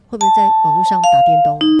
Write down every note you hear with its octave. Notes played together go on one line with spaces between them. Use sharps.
A5
F5
D#4